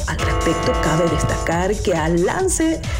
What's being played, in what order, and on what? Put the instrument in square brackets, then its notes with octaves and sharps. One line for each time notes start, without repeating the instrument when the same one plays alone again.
[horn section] G2 D3 E3 F3 A3